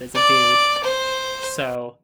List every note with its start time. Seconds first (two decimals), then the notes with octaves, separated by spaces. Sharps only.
0.15 D5
0.83 C5